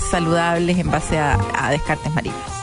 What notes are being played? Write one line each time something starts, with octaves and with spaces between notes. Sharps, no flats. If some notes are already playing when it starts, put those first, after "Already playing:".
Already playing: G4
C4
F3
F3
A#2 F3
A#2 A#4
G2 A#3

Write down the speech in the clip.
saludables en base a, descartes marinos?